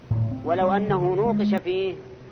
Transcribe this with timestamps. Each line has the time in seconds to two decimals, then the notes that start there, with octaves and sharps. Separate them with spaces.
0.11 A2
0.31 C4
0.61 G3
0.89 D3
1.26 G#3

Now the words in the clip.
ولو أنه نوقش فيه